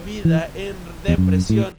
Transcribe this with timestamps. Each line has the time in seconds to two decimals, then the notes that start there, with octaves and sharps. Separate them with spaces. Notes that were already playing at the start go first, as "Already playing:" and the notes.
0.25 E3
1.08 E2
1.18 F#2
1.49 A2